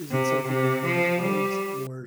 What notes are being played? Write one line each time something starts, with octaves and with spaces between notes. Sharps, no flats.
C3
C3
F3
G3